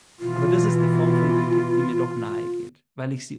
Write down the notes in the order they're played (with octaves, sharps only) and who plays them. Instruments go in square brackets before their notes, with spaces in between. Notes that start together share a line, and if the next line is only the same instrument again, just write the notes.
[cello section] B2 E3 [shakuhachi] F4